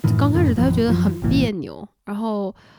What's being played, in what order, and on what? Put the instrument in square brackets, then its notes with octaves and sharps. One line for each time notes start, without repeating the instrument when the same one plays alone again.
[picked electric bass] F#2 A2 D#3 E3
F#2 A2 D3 D#3
A#1 F#2 E3 F3
F#2 E3 F3
G#1 C#2 A#2 E3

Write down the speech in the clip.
刚开始他就觉得很别扭，然后。